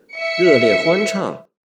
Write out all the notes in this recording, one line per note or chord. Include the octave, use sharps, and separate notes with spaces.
E5 C#7